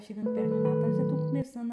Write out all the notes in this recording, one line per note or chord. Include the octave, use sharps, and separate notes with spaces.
A3 B4
A4
D#3
B4
D#3 B4
F#3
D#3